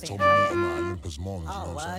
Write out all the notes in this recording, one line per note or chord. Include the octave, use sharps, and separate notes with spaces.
D5
F4